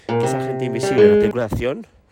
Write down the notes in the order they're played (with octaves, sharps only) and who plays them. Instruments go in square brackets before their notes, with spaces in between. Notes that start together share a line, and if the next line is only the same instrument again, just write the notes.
[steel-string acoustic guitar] A#2
C3
G3
G#3